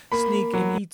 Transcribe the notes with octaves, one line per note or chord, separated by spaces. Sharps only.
A#3 B5
F#3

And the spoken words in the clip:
sneak and eat